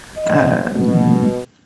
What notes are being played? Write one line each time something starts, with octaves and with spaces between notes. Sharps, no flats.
D#5
B2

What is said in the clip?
um,